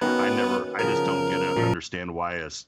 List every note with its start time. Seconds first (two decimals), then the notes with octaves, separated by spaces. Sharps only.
0.01 D#3 A#3 B3 C#4 F#4 B4
0.79 C#3 F3 B3 A#4
1.56 A#2 F3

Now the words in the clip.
I never, I just don't get to understand why a,